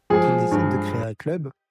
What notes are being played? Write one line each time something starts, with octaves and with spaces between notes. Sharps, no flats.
F3 G#4
G2